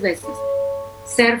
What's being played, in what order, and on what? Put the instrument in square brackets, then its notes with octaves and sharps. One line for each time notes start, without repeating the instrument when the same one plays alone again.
[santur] A3 C#5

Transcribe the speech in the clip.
veces, ser